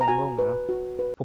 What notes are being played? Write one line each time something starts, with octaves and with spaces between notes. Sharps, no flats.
A#5
F#4 G#5
B4
F#4
B4